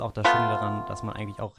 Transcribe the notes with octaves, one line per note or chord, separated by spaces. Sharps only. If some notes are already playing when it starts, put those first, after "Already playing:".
A3 B3 F4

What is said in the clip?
auch das Schöne daran, dass man eigentlich auch